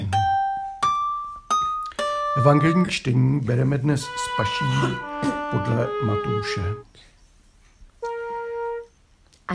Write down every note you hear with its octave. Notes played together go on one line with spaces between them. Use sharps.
G5
D6
D#6
D5
B4 B5
D4
G#4
A#4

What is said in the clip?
Amen. Evangelní čtení bereme dnes z paší podle Matouše. A